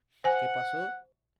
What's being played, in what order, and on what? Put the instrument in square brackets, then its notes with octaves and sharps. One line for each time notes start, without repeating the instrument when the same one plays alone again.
[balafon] C5 G#5 [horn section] F#5